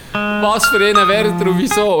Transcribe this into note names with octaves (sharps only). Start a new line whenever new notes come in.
G#3
F6
D#6
F3
G#4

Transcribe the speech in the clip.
Was für einen wäre er und wieso?